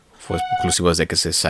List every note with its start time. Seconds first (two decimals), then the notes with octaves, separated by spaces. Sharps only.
0.25 F#5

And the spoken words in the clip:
fue exclusivo desde que, se